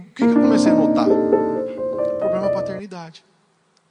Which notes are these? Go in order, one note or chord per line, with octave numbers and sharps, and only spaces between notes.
A#3
D4
C4
D#4
G4
A4
A4
C5
C5
C5
D5
D#5
D#5
D5